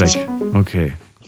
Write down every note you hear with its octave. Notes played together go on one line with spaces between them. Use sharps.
F#3
C#4
B3
G#3